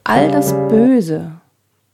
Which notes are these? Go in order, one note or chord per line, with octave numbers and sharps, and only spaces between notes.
C#3 G3 F5
C#3 G3